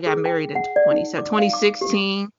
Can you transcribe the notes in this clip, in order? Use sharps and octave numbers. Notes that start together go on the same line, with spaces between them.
G#4
G5
F#5
D5
D#4
D6
F5
D6
G4